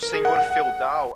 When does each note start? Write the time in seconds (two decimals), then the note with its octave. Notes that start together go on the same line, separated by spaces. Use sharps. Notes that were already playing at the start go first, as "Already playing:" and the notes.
0.03 A#4
0.14 G#4
0.25 F#5
0.36 F#5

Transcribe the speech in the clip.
senhor feudal.